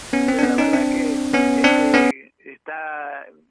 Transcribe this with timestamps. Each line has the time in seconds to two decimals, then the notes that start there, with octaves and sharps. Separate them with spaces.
0.13 B3 C#4
0.28 C4
0.39 D4
0.43 B3 C#4
0.58 C#4 D#4
0.73 C4 D4
1.34 B3 C#4
1.64 C4 D4
1.94 B3 C#4